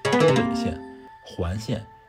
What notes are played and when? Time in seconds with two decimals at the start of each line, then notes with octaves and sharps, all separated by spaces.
0.05 C#3
0.13 B3
0.20 E3
0.28 C3
0.36 A#3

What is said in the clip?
东北线、环线、